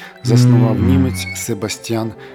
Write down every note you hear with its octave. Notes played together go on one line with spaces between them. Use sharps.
B2
F#2
C#7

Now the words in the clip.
заснував німець Себастьян